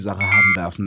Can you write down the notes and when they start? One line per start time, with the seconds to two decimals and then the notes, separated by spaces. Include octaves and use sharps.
0.21 C#7
0.32 D6 F6 C7 D7